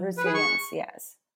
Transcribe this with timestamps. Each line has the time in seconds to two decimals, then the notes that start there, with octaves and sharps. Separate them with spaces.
0.17 B4
0.26 G#4
0.34 C#6